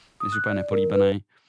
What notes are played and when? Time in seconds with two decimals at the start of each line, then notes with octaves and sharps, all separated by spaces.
0.20 D#6
0.32 F#6
0.49 D5
0.71 A#4
0.93 B4